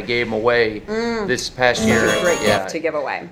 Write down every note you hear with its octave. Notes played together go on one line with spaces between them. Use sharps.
E2 A2
E3 C#4 F4 B4
C3 G#3 C#5 D5 E5 C#6
C#4 D4 A#4 C#5
G#2 C3 E3 G3 A#5 C#6